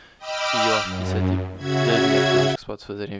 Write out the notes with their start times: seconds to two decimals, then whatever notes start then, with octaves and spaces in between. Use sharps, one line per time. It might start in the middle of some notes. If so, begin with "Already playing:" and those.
0.18 D#5 G5 B5 D6 E6 F6
0.82 F#2
1.56 C#3 F#4 E5 G#6